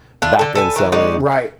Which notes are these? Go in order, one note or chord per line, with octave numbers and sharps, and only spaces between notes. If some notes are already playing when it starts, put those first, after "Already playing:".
D4 E4 F4
D3 A4
A4 B4 G#5
D#3 E3
G#3 D#4 F#4 D5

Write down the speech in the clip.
back end selling, Right.